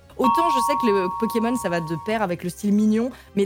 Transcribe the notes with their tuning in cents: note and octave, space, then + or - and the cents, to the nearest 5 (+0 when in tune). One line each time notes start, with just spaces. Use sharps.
A#5 +0 C#6 +5